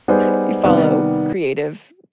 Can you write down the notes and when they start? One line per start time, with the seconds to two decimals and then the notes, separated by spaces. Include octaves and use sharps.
0.08 G3 B3 D#4 G#4 C5
0.64 C3 D#3 G3 B3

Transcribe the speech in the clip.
you follow creative